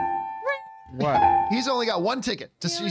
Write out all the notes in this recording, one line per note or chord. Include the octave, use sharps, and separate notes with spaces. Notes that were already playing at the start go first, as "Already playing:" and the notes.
Already playing: G5 A5
G#5
G5 A5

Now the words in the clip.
Ray. What? he's only got one ticket to see it.